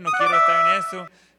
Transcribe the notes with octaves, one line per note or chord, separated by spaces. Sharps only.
D#6
F#5
D5
D6
E5